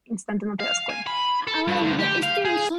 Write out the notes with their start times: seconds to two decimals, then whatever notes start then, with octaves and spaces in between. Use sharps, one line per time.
0.60 F5
0.90 G#5
1.07 B5
1.48 A4
1.68 G2
1.84 D2
2.00 G4
2.23 F5
2.45 G#4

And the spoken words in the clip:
instante no te das cuenta. Ahora, Olivia, este uso